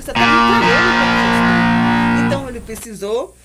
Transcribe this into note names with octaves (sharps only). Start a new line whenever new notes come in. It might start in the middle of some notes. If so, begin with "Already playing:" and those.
A#2
A#2 F3